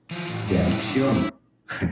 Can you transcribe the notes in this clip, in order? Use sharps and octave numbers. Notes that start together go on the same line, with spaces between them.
E3 F3
A2
A2 G3
A#2 E4
A#2
D4
A#2
E4